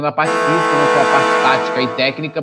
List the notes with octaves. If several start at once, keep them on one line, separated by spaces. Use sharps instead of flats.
E3 F3 A3 B3 D#4 E4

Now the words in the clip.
da parte física, não só a parte tática e técnica